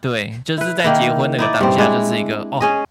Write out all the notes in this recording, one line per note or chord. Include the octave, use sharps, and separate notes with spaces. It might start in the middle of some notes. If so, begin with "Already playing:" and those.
E4 B4
D#3 A#3 E4
D#4 E4 D5
G2 C4
G#3 D4 E4
C#4 G#4 D#5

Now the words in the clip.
对，就是在结婚那个当下，就是一个哦，